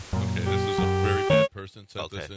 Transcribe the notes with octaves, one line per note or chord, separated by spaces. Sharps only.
F#2 A#2
G4
F#2 F#3
D#3 A3 C#5